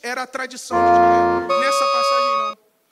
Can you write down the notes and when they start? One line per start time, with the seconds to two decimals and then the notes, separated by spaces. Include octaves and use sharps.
0.72 F2 A#3 F4
1.50 C#5 D#6